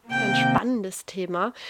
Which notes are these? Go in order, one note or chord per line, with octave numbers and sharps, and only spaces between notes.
C3 D#3 A#3 G5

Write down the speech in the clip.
ganz spannendes Thema,